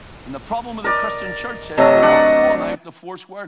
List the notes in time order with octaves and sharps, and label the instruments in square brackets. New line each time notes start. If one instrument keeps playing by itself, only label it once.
[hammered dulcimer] A#4 D5 D#5
[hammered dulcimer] C3 F#3 A3 [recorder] D#5
[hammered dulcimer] D4 D5 F#5